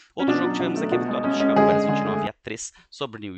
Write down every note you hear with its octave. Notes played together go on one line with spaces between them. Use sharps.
C#4
B2 D4
F#3
B2
A3
B2
G#3
G#3 C#4
G#3 C#4
D3 G#3 G#4
D3
D3
A3